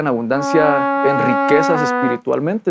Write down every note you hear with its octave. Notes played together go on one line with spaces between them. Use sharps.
C#4
B3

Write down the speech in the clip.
en abundancia en riquezas espiritualmente.